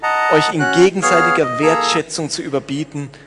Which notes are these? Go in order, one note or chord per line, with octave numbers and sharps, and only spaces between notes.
D#5 F#5 A5 A#5
C#4 F#4 F#6
B3 G#4 C#5 F5 F6
D#5
A#3 G#4 A4 A#5 E6